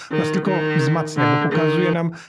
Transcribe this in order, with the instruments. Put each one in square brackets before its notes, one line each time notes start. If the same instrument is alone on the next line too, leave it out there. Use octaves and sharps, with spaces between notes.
[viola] D#3
D#3
D3
D#3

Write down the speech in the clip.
nas tylko wzmacnia, bo pokazuje nam,